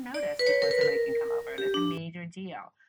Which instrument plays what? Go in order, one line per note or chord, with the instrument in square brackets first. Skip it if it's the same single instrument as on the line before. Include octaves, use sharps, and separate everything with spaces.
[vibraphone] D5
B4
C#5
A#4
B4
A#4
G4
D4